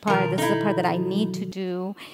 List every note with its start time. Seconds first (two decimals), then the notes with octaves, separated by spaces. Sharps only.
0.07 B2 D3 D#3 F3 A#4
0.38 D#4 E4 A4
0.92 E3 F#3 F#4